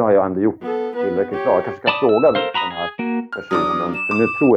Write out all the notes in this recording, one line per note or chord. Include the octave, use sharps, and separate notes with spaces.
B3 A4
B3 B4
G4 C#5
D5 A5 B5 D6 D#6
E6
A4 A#4 C5 F5
F#4 A#5 B5 D#6
G#4
A#3 F#4
F6
F#3 D4 D6 D#6
E7
D6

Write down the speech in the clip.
har jag ändå gjort tillräckligt bra. Jag kanske kan fråga den här personen, för nu tror